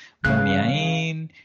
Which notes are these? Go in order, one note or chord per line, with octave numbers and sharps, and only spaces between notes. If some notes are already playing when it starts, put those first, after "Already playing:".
C#3 E3 G3 F5 F#6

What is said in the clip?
Muniain,